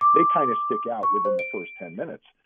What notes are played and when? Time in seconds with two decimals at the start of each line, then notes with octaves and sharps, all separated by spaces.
0.01 D6
1.03 C#6
1.25 C5
1.39 D7